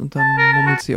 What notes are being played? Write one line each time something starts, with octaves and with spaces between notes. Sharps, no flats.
A5
A#4
A5
F#4